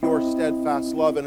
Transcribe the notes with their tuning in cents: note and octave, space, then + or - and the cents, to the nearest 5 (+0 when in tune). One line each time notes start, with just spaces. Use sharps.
C4 +0 E4 +0 D#5 +0